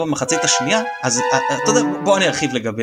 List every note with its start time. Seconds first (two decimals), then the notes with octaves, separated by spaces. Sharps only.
0.27 B4 F5 G5
0.74 G#5
1.15 B4 A5 A#5
1.62 D3
2.12 G5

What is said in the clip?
במחצית השנייה, אז אה, אה, אתה יודע, בוא אני ארחיב לגבי